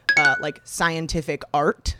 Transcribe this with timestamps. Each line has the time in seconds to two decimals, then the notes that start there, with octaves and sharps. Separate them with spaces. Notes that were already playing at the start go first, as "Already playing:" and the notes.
0.09 G#6
0.17 C#7
0.25 F#6